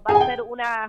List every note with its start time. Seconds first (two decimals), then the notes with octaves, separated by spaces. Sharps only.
0.09 G#4
0.15 G#5
0.21 G5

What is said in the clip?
va a ser una